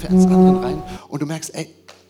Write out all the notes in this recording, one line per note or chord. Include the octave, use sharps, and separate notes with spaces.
F#3
F#3